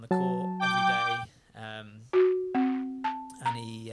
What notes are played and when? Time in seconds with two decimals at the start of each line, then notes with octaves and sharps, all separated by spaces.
0.11 F#3 A5
0.60 G5 D6 G6
2.13 F#4
2.55 C4
3.04 A5
3.46 A#5